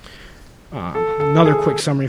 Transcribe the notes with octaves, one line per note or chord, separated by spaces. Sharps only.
A4
A4
G#4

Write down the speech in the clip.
Um, another quick summary